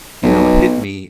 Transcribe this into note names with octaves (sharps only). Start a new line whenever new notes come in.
B1